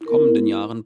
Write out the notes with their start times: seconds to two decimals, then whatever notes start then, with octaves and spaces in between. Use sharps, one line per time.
0.01 E4
0.06 A#4
0.11 B3
0.16 E4